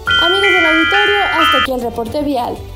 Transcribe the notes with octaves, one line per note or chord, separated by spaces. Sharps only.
F6 F#6 B6 D#7 G7
B6 C7 D7 D#7 F#7
D#6 F#6 G#6
F#6 A6 D#7 F7 G7
D#6 E6 F#6 E7 F7 G7